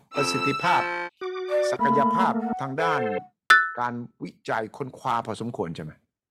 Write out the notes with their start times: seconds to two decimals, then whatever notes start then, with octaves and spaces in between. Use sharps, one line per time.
0.16 F2 E6
0.64 F3
1.21 F#4 D6
1.49 D5
1.79 A3 A#3 B5
2.40 F#5
2.79 A4 C5 F#5
3.50 E6 F#6 A6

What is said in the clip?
ประสิทธิภาพศักยภาพทางด้านการวิจัยค้นคว้าพอสมควรใช่ไหม